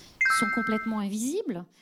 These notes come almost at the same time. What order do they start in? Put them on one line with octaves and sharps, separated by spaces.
C7 G6 E6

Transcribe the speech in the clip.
sont complètement invisibles,